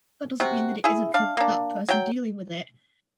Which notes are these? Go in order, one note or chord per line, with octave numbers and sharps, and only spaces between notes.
C3 F#4
E4 G#4
D4 F5
A#3 D4
F#3 G5